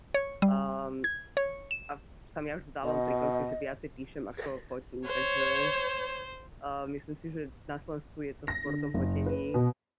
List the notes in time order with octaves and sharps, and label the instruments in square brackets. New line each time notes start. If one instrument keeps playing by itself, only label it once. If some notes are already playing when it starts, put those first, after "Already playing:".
[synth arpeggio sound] C#5
G3
G#6
C#5
E7
[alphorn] B2 [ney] D#5
[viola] C5 [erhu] C#5
[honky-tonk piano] A#6
D3
F#1
B4
B2